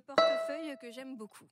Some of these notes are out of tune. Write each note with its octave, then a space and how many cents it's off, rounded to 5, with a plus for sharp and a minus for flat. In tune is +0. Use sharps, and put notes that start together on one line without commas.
E5 -10